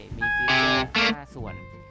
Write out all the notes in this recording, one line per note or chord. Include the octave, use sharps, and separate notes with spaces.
G#5
C3
A3 A#3